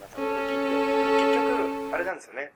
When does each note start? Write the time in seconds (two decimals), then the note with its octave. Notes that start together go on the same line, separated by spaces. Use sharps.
0.16 C#4 A4